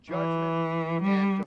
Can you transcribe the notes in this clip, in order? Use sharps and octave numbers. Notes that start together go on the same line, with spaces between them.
E3
G3